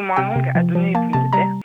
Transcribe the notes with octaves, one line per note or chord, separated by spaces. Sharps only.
C3 G5
C3
F3
F3
A#3 A5
C3 A5
G3 A#5